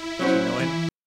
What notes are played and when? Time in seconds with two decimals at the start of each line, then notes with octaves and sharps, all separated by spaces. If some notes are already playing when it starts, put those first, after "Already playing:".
Already playing: E4
0.19 F#3 C#4 F#4 C5
0.60 E3